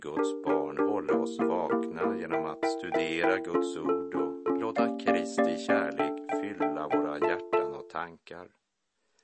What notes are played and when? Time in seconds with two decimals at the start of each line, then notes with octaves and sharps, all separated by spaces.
0.17 D4 G4 A#4
0.47 D4 G4 A#4
0.79 D4 G4 A#4
1.09 A#3 E4 G4 A#4
1.40 A#3 E4 G4 A#4
1.70 A#3 E4 G4 A#4
2.01 A#3 E4 G4 A#4
2.32 E4 A#4 E5 G5
2.63 E4 A#4 E5 G5
2.92 E4 A#4 E5 G5
3.23 E4 A#4 E5 G5
3.54 C#4 F4 A4
3.85 C#4 F4 A4
4.15 C#4 F4 A4
4.46 C#4 F4 A4
4.76 A#3 C#4 G4 D5 F5
5.07 A#3 C#4 G4 D5 F5
5.37 A#3 C#4 G4 D5 F5
5.69 A#3 C#4 G4 D5 F5
5.99 D4 A4 E5 G5
6.29 D4 A4 E5 G5
6.60 D4 A4 E5 G5
6.91 D4 A4 E5 G5
7.22 F4 A4 E5 A5
7.53 F4 A4 E5 A5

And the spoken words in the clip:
Guds barn hålla oss vakna genom att studera Guds ord och låta Kristi kärlek fylla våra hjärtan och tankar.